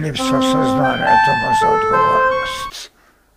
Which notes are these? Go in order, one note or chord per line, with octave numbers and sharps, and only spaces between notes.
C4
G5
A5
A4
C5
C#6